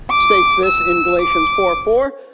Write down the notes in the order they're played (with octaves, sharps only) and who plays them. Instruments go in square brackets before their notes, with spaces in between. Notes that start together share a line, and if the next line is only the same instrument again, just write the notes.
[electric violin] D6
E6
D6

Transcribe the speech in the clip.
states this in Galatians 4 4.